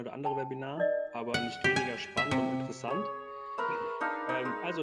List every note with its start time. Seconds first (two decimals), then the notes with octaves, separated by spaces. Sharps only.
0.25 G5 A5
0.77 D#4 A#4 D5 D#5
1.34 F#5
1.64 G4
1.76 G#5
2.17 E5
2.31 C3
2.88 G#4 C#5
3.58 A#4 B4 E5
4.01 D4 D#4 F5
4.29 D#4
4.45 G#3